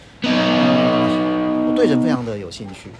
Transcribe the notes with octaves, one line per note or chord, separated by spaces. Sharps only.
B3 D#4